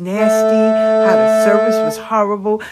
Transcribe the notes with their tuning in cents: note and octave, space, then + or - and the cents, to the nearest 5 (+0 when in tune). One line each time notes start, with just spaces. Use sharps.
A3 -5 A4 +0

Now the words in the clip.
nasty, how the service was horrible,